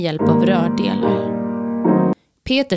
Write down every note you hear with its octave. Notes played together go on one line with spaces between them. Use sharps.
G#2 D#3 G3 A#3
A#2 G3 A#3 D#4
D#3 F#3 A3 C4 D#4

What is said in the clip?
hjälp av rördelar. Peter